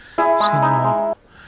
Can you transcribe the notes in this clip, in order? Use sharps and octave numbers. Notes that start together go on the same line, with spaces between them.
E4 G#4
G#3
D#4
G#3